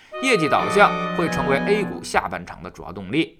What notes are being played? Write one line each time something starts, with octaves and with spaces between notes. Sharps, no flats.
F#4 D#5
F3 F#3 D4 G4 A4 D6
B3 G#4 B4 G#5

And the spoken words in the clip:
业绩导向会成为 A 股下半场的主要动力。